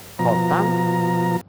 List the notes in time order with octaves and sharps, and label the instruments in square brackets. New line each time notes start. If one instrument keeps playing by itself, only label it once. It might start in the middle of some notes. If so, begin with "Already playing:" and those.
[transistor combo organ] B2 F3 A#5